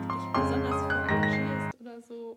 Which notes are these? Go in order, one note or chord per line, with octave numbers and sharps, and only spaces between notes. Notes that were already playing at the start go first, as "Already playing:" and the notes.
Already playing: G#2 F3 C4
C6
F2 C#3 G#3 C4 C6
D#6
F#6
G#2 D#3 G#3 A#6
A#6
C7